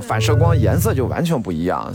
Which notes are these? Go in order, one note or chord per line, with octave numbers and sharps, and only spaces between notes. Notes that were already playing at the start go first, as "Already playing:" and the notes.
A2
F2
D3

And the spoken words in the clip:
反射光颜色就完全不一样。